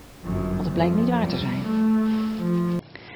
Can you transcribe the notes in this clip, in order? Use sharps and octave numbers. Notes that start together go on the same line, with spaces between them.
G1 F#2
F2 F3
G3
A3
F3